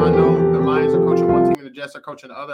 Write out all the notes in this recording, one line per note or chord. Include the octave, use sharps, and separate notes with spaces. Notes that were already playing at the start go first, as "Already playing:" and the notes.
Already playing: E2 C3 F3 A4 A#4
G4
E2
G4
C3 G4
A4
F3 G4
F4
C2 F4